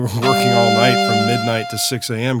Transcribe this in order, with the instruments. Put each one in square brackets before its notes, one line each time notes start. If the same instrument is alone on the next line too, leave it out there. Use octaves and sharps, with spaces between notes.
[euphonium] G3 [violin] F5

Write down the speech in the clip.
were working all night from midnight to 6 a.m.